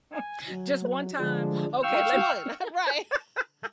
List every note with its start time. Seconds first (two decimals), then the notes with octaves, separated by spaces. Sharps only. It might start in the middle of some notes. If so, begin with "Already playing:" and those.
0.13 G#5
0.49 F#3
1.19 D3 F3 G#3 D4
1.83 F5 G5 C#6 E6 F6